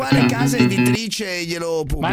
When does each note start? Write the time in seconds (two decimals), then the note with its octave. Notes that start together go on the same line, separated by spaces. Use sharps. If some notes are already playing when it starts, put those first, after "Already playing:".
0.12 C#3
0.21 B2
0.40 C#3
0.60 B2
0.78 B2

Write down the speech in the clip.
quale casa editrice glielo pubblica?